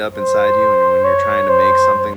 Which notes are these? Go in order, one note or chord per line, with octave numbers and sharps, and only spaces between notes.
C5
C#5
C5